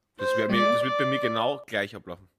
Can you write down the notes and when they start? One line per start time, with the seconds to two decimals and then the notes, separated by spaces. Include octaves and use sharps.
0.20 C5
0.52 D5
0.83 D5